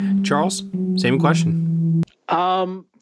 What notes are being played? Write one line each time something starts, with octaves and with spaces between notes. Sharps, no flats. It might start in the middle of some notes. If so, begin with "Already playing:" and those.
Already playing: G3
F#3
E3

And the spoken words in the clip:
Charles, same question. Um.